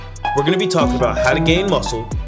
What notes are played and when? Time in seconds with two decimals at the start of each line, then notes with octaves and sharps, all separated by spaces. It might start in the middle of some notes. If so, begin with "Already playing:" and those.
0.25 G#5
0.48 F#4
0.80 B3
1.00 D#3
1.17 D#5
1.32 E3
1.56 G2
1.86 A5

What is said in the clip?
We're gonna be talking about how to gain muscle,